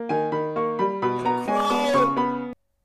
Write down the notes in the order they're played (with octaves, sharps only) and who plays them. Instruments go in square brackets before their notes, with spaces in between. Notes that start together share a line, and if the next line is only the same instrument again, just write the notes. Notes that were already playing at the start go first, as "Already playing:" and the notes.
Already playing: [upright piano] A#3
D#3 G#5
D#3 B5
A#3 C#6
G3 B5
B2 B5
B3 A#5
G#3 G#5
B3
C#3 C#6
B3 B5